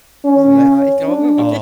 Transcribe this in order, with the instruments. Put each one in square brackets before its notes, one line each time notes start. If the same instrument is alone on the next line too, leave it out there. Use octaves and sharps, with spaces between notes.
[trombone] C#4
D4